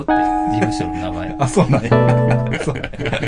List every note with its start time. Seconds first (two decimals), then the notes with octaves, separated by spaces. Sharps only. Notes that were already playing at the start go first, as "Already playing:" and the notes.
0.08 D#4 F#5 G#5
1.91 B2 A3 B4 D5 E5 A5